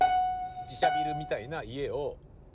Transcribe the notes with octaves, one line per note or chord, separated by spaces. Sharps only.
F#5
F#5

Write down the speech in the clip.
自社ビルみたいな家を